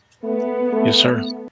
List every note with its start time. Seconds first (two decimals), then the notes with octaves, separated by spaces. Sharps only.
0.23 A3 B3
0.73 A3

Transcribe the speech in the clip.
Yes, sir.